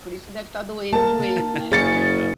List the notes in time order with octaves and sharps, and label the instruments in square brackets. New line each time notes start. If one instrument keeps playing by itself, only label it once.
[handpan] A#3 A#4 [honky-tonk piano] A5
[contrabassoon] F#1 [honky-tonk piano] C#4 A6 C#7 [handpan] G#4